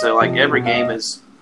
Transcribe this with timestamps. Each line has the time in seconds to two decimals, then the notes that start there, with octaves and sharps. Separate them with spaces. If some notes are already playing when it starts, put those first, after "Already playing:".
Already playing: D#5
0.21 C3 F3
0.52 B2
0.66 F5
0.74 D#5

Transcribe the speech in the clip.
So, like, every game is